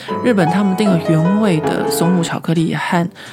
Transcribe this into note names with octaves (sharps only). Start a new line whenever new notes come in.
G#2 F#3 A3 B5
F#5
G#5
F#2 D#3 G#3 E5
D#5
B4
A4
C#2 C#3 E3 A3 G#4
G#4
A4
B4